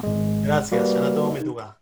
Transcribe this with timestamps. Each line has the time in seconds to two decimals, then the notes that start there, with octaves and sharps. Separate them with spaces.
0.03 G#1 G#3
0.72 G3 A#3 F#4 B4